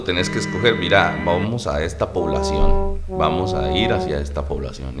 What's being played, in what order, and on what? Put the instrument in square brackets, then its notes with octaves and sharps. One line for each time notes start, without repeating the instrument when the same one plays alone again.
[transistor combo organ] D#3 G3 B5
[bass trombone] G3
F#3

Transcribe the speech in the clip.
tenés que escoger, mira, vamos a esta población, vamos a ir hacia esta población.